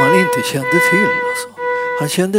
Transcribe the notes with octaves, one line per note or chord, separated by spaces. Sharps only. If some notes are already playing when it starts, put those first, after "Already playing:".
Already playing: B4
B4
B4